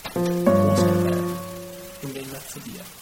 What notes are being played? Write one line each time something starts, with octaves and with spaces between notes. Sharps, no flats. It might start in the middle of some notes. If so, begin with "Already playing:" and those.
F3
G2 C#5
F3